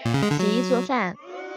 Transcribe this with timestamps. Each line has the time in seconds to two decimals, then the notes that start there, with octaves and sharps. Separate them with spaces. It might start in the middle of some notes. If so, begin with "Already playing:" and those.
0.05 A#2
0.14 C#3
0.22 G#3
0.31 D3
0.39 F#3